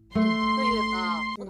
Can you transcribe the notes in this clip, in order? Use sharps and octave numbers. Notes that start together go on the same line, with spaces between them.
A3 C6